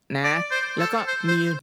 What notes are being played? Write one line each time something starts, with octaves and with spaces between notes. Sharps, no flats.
D5
C5
A4
C5
C5